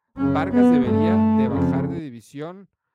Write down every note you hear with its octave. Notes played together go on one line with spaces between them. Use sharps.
F#2 C#3 C#4
B3
G2 A3
F2 C#3